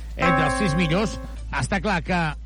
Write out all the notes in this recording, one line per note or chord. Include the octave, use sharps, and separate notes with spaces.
C4 C#5